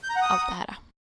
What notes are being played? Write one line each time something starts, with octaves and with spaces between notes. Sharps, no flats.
G6
A#5
F#5
D#6